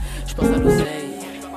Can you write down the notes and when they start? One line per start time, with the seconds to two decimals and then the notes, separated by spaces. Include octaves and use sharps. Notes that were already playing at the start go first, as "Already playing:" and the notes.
0.41 G#1 A#3 C4 C#4 A4
0.64 D1 A#1 D3 F3 F#3 G#4